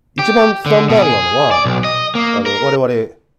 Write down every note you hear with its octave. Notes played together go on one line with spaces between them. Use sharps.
G4
D3
B2
G#4
D5
B1
D#5
A#3
A#4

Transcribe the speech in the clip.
一番スタンダードなのは、あの、我々、